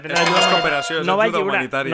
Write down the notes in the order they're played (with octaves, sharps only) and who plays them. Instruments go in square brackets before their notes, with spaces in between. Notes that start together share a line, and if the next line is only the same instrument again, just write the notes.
[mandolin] C6
D#6
F5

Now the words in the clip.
De És que no és cooperació, és no va ajuda lliurar, humanitària.